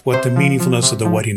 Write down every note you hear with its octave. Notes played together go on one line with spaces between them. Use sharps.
C3 C5
F3
F3
C3
F3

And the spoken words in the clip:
what the meaningfulness of the wedding